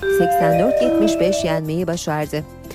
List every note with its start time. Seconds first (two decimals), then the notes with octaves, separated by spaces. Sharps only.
0.03 G4
0.20 F5
0.40 D5
0.53 D#5
0.83 E4
1.03 E5
1.19 D5
1.33 E5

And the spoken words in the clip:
84-75 yenmeyi başardı.